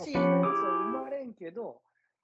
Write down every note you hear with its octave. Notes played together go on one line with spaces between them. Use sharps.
F3 C#4 G4 F#5 B5
E4 G4 G#4 D6 D#6